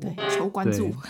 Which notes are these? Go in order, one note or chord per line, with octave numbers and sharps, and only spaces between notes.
C3 F#3 G#3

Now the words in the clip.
对，求关注。